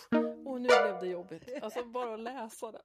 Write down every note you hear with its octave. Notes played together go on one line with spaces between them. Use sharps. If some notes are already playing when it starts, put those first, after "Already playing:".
A#3 D#4
A#4 B4 D5 D#5 F5 F#5